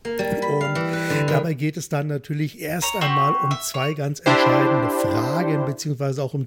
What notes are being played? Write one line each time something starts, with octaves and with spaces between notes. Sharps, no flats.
A#3
G3
B5
F5
E3
B4
D3
D#3
C#5 A#5
C4 F#4 G4 C#6
E5
C#5
D4 E4 G4 C5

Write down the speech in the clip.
und dabei geht es dann natürlich erst einmal um zwei ganz entscheidende Fragen, beziehungsweise auch um